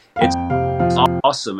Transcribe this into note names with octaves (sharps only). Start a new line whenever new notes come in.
F5
F2 G5
C3 F5
F3 F5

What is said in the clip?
it's awesome.